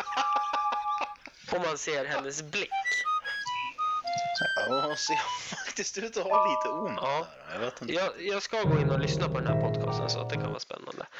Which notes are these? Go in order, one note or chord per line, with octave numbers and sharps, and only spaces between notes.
G#5 D6
G5
B6
D#6
G#6
B5
D#6
F5
G6
E6
G#6
A5
B5
D#5 A5 B5 D6
F#1 C2 D#3 C#5 F6
G#1 A#2 C5 E5 A#6
F#5 G5 A#5 D6
D5 F#5
G#1 B5 F6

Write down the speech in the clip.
och man ser hennes blick. Ja, ser faktiskt ut att ha lite ont Ja. där. Jag vet inte. Jag, jag ska gå in och lyssna på den här podcasten så att det kan vara spännande.